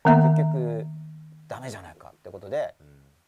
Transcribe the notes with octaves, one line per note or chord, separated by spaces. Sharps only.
D#3 A#3 B3 E5 A#5